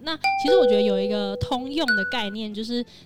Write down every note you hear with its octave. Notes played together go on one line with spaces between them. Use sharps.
G5
B4
F#6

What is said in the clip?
那其实我觉得有一个通用的概念，就是